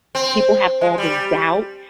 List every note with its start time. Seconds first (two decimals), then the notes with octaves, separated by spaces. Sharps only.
0.15 C4
0.81 G#3
0.98 G3